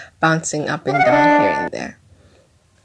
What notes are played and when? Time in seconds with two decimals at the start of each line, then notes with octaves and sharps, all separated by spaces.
0.87 G4
0.93 F5
0.99 F#5
1.05 D#5
1.11 D4